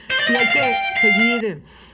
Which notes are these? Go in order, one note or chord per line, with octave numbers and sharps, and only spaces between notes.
C5
D5
D#5
G5
F5
F5
G5
F5
F5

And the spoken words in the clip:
Y hay que seguir